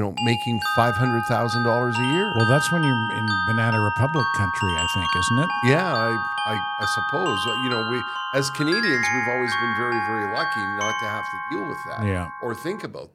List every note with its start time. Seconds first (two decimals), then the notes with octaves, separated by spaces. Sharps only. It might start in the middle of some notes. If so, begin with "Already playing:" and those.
0.17 G#5 F7
0.62 D#6 G6
1.06 G#5
1.50 D#6 G6
1.95 A#5 F7
2.04 G7
2.12 F7
2.40 D#6 G6
2.83 A#5 G7
3.28 D#6 G6
3.72 A#5
4.16 C#6 G6
4.61 A#5 F7
4.69 G7
4.78 F7
5.05 C#6 G6
5.50 G#5
5.94 D#6 G6
6.38 G#5 G7
6.82 D#6 G6
7.26 C6 F7
7.37 G7
7.48 F7
7.71 F6
8.16 C6
8.60 F6
8.72 G#6
8.83 A#6
8.93 C7
9.03 G#5 C#7
9.48 C#6 G6
9.92 G#5
10.37 C#6 G6
10.81 C6 C#7